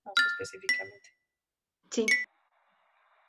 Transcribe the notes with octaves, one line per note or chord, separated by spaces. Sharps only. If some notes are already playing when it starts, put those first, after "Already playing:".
F6 A6
B6
B6 C#7